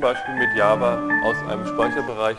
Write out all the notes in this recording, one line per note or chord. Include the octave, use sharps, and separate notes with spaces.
F#5
G5
G#5
A3 A5
D3
F#3
D4
A3 A5
D3
F#3
D4
A#3 G#5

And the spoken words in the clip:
Beispiel mit Java aus einem Speicherbereich